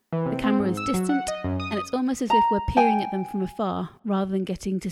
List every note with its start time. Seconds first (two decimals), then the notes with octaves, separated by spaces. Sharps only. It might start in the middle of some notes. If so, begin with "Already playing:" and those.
0.13 E3
0.26 C3
0.44 C4
0.60 G#2
0.77 E6
0.94 F#3
1.09 F#5
1.28 D#5
1.44 F#2
1.60 D#6
2.30 A#5
2.77 G5 G#5